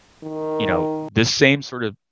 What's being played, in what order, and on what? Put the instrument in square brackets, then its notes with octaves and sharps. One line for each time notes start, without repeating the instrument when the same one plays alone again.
[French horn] D#3